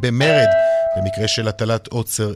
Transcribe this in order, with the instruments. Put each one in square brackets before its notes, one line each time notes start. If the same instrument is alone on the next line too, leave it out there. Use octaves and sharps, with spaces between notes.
[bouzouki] E5 G5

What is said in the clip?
במרד במקרה של הטלת עוצר